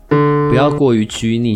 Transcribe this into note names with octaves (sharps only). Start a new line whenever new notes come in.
D3